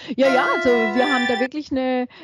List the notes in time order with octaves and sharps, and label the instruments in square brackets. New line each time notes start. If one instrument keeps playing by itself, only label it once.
[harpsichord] D#4 F5 [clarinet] F4 [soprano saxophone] E5
[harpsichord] B3
[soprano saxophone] G4 [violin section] A6